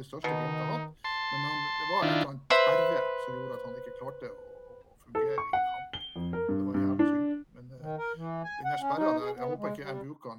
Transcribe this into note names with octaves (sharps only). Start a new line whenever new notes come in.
B2 D#3 D#4
A5 C6
D#3 D4 E4 F4
B4 C5 E5 B5
A4
C#6
F#5
G7
F2
A#4
G2
G2
D4
D#3
A#4
E3
G#5
F#5
C#4
D#4
G#4
B3
G#3
G3